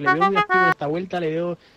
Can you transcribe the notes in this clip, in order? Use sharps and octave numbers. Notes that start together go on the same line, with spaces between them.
F#4
G4
G#4
F#4